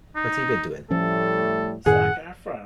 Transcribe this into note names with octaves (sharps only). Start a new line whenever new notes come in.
D#4
A2 F3 G3 A3 C#4 A4
F#2 A2 D#3 G#4 F#5